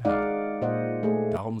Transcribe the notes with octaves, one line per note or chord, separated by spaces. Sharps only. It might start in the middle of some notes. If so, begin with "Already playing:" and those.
G#3 D#4 D5 F5 F#5
A#2 C5 D#5 F#5
A3 G#4